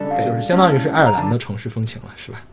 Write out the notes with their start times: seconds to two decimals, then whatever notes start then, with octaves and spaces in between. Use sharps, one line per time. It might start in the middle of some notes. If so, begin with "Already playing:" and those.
Already playing: C#3 G3 D4 A4 D5
0.11 F5
0.52 A2 G3 C#4 A5
1.06 A#5
1.17 D3 A5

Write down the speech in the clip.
对就是相当于是爱尔兰的城市风情了，是吧？